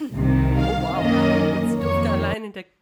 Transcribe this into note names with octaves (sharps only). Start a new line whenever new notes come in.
C2 C3 D#3
F5
F#2 D#3 A#3 C#4 D#5
F2 D#3 A#3 C#5